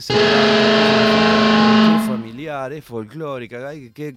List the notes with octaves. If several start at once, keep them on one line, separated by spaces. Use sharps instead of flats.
A3 G#4